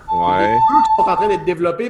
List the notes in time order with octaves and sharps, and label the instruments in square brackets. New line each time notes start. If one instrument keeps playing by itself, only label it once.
[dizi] A5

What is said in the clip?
Il y a Ouais. des jeux qui sont en train d'être développés.